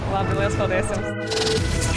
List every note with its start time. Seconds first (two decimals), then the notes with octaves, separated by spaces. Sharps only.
0.20 A2 A4
0.58 G#3
0.96 A2 B4
1.34 A2
1.72 A2 B4